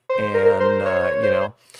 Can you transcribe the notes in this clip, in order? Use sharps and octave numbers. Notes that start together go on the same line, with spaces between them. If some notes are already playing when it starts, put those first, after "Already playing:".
C5
A#4
C5
C#5
C5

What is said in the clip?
And, uh, you know,